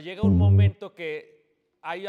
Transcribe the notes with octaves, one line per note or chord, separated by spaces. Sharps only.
G2
F2
G2